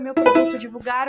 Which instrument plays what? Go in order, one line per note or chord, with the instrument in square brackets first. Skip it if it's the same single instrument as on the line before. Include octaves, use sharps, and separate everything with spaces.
[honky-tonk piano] E4
B4
E4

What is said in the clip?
meu produto, divulgar